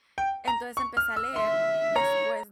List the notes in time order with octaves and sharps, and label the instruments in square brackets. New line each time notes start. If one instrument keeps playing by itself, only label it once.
[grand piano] G5
A#5
C#6
F6
E6
[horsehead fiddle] E5 [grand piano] C6
[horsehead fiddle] C#5 [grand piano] A#5